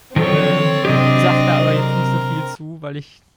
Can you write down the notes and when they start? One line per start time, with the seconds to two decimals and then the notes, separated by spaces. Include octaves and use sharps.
0.16 D#3 F3 F#3 C4 A4 C#5
0.85 C3 F#3 D4 G4 D#5
1.76 A#4